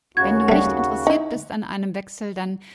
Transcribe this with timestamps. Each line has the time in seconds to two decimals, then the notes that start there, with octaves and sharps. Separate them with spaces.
0.17 D#2 C#3 F#4 G#6
0.49 G3 A3
1.07 D#4 E4